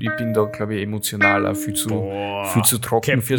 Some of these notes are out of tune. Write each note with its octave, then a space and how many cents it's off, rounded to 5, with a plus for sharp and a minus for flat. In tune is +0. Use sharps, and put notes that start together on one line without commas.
D#4 -5
D#4 -40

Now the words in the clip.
Ich bin da, glaube ich, emotional auch viel zu, Boah, viel zu trocken Captain für